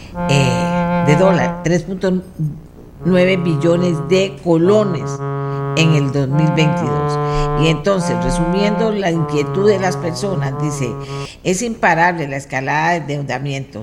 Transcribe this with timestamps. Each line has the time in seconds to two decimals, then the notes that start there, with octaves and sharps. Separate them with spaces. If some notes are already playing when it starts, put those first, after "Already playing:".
0.14 F3
2.94 C#3
4.62 B2
4.81 C#3
4.98 C#3
5.18 C#3
6.30 F3
6.57 F3
6.85 D3
7.98 F3
9.10 D3
9.38 C#3
9.65 B2
9.84 C#3
10.03 B2
10.22 C#3
10.50 D3
10.77 C#3
11.06 C#3